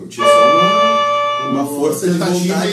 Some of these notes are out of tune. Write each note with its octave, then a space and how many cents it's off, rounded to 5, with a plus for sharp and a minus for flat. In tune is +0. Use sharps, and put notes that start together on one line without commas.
A4 -20 D5 -15